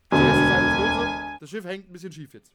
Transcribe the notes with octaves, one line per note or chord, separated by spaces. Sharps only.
E1 D2 G#5